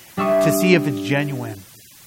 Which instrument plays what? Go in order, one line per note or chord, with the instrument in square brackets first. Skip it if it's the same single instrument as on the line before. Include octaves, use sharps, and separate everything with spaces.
[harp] G3 D4 E5 C#6 D#6